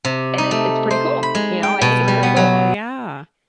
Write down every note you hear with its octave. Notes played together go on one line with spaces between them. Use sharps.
C3
D#4
A3
C5
B5
G#3
G5
B2
G3
B3
F#3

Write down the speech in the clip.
and it, it's pretty cool. You know, that I think it's really pretty cool. cool. Yeah.